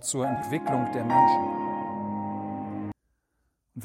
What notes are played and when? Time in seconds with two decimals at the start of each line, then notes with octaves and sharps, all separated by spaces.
0.23 D#3 G#3 C#4 F4 F5 G#5
0.66 F5 G#5
1.10 G5 A#5
1.95 G#2 D#3 G#3 C4